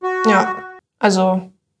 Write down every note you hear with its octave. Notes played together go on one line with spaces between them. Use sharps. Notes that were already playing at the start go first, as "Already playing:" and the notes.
F#4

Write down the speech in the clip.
Ja, also